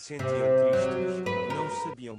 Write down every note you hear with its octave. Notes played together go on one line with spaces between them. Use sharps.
C3
F#3
B4
A#4